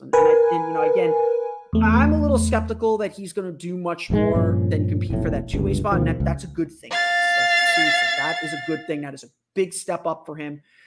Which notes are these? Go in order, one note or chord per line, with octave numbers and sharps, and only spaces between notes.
A#4 B4 G#5
E2 A3
A#1 G#2 E3 G#3
G2 A#2 F3 C#4
F1 B1 A2
G1 C#2 G2
D2 B2 D#3 F3
C#2
F5 A6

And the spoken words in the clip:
And and I and you know, again, I'm a little skeptical that he's going to do much more than compete for that two way spot. And that, that's a good thing, guys. Like, seriously, that is a good thing. That is a big step up for him